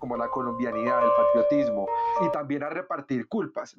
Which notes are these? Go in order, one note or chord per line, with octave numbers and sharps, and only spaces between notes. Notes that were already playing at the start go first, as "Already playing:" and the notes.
C5 C6
D5 D6
C5 C6
D5 D6
D5 D6
A#4 A#5
D5 D6